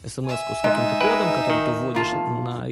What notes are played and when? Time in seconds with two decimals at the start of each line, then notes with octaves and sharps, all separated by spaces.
0.24 E5 G#5
0.64 G#3 D#4
1.01 G#3 B4 G5
1.50 D#3
1.95 A#3 F4 A5